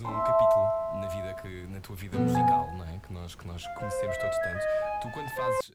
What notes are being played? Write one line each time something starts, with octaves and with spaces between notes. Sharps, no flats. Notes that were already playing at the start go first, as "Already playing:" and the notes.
E5 A5 C6
F2 B2 B3
G#5
F5
C5
E5
G#6
D#5
G#5
A5
C5